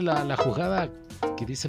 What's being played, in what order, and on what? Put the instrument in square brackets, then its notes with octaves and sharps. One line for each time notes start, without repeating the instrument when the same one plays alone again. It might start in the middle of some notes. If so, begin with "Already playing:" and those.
[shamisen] E4 F4
G#4 B4 E5
E3
A#3 C4 D#4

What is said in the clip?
la, la jugada que dice